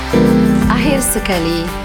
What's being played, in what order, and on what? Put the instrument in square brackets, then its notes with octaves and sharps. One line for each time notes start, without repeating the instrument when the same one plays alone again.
[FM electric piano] D3 F3 G#3 B3 A#4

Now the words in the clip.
Akhir sekali,